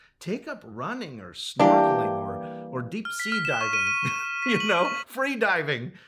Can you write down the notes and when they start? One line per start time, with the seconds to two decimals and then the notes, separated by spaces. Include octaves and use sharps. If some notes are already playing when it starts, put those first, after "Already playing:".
1.59 E3 G3 A#3 D4 G4
3.05 F6
3.20 B6
3.32 F6
3.45 E7
3.61 C#6
3.73 D#7
3.87 D#7
4.42 B6
4.60 F#7
4.85 C#6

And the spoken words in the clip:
take up running or snorkeling or or deep sea diving. you know, free diving.